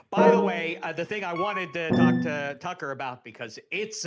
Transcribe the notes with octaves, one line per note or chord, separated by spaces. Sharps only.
F#3 G3 A3 D#4 A#4
C#6
G2 B2 F3 B3 C4 A6